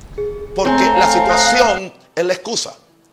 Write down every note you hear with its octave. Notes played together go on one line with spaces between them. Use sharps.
G#4
A3 C4 C#5 G#5 A#5
F5
D#6 F#6 A#6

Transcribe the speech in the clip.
porque la situación es la excusa.